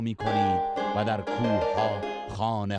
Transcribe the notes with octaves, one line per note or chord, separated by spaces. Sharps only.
G#4
G#3 D4 G4 A#4
G#3 D4 G#4 C5
G#3 D4 A#4 D5
C5 D#5
A#4 D5
G#3 D4 G#4 C5
F4 G#4